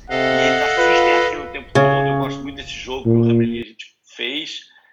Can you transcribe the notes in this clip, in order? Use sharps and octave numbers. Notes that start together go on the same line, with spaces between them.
C3 A4 D#5 F5 F#5
F4 B4
C#3
A#2